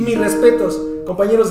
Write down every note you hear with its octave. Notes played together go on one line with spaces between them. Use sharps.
D#4 A#4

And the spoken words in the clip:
mis respetos, compañeros,